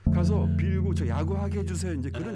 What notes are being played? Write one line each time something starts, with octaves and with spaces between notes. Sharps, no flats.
F2 D3 F3 A3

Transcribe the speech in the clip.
가서 빌고 저 야구하게 해주세요. 이제 그런 네.